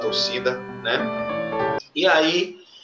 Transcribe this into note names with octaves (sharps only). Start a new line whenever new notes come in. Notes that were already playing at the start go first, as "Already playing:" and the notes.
Already playing: B2 D5
G3
G3
B2
A3 D5
D5
E3 C#5
A4
C#3 G4